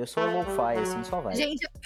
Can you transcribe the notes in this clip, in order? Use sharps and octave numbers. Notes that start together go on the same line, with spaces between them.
A3
G3
F#3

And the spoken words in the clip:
Eu sou low-fi, assim, só vai. Gente,